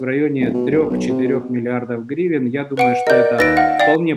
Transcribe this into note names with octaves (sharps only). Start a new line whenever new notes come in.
D1
B2
G1
B1
C3
B2
B4 F#5 D7
A#4 D5 D#5 G6
D#2 B4 E6 A6 A#6 D7
F5 F#5
D5 F5 G5 A6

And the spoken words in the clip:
в районе 3-4 миллиардов гривен. Я думаю, что это вполне